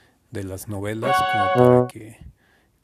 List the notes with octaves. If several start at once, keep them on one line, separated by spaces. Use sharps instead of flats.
C#5 F#5
B2